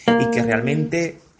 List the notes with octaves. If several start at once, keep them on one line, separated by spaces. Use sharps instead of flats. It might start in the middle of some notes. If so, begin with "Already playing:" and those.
A#3